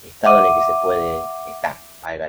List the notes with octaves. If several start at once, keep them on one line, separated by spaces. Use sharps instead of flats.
E5 F#5 D6 D#7